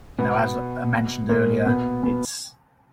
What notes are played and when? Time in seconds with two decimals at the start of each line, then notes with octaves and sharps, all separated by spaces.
0.19 B2 B3
1.29 A#2 A#3
1.66 B2 B3
2.03 B2 B3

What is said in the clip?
You know, as I mentioned earlier, it's